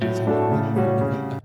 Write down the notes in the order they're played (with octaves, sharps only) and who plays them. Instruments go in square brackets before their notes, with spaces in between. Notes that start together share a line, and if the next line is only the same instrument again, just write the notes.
[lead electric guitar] A2 [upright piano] F#3
[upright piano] A3 D4 F#4 A4
C#3
G3 C#4 F#4
C#3